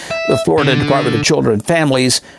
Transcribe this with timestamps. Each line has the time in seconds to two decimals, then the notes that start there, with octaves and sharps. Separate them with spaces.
0.11 E5
0.58 D3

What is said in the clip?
The Florida Department of Children and Families